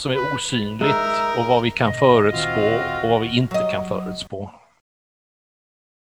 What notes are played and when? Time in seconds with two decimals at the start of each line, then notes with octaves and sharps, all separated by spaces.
0.15 B4
0.81 G#3 D#4 A#4 E5
1.85 G#2 B2 D3 D#5
2.33 D2 A#2 D#3 C4 F4 F#4
3.51 F#3 D#5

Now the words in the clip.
som är osynligt och vad vi kan förutspå och vad vi inte kan förutspå.